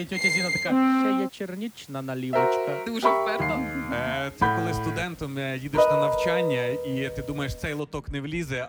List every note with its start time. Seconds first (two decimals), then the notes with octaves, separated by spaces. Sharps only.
0.16 C7
0.68 C4
2.33 F#4 A#4 C5 E5
3.02 G4 A#4 E5 B5 C#6
3.40 D#2 C7
4.41 A2 F#5 B5 G6
5.74 A#4 B4 D#5